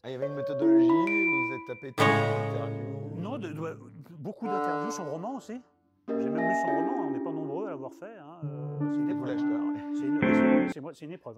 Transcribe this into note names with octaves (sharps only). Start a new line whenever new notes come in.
C#5
E4
B5
D7
A2 C#3 G#3 C#5 D#5
D3
A#3 C#4 G4 A#4 D#5
E5 G#5 A#6
C#4 D4 E4 F4 G4 G#4
D3
D4
F#3 A3 C4